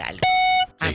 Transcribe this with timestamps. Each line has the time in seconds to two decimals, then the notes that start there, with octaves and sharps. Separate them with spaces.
0.23 F#5